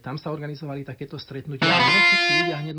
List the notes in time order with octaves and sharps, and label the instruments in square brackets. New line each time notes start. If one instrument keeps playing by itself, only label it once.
[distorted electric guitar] E3
F3
B3
F4